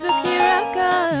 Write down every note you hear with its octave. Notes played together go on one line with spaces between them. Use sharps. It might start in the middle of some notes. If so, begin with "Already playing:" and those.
Already playing: D#4
C#4 A#5
B3
A#3 G#5
D#4